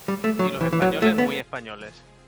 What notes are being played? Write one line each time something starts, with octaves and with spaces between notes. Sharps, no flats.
G3
A3
F#3
E3
E3
F#3
A3
B3